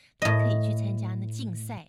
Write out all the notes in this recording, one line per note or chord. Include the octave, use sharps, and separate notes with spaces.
A2 D#5